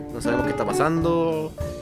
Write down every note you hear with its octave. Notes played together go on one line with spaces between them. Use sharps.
D4
G#4
F#4